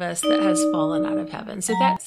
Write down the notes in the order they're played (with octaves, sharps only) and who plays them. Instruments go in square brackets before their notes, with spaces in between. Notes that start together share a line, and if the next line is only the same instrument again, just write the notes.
[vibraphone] D#4 D5
F#3 A#5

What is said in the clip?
us that has fallen out of heaven. So that's,